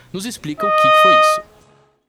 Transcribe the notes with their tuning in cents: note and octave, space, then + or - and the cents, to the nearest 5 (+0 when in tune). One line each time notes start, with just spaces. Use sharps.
D#5 -10